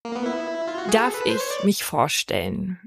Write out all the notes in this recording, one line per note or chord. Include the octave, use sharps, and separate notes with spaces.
A#3
B3
E4
F4
F#4
G#4
A4
B4
C5
C#5
D5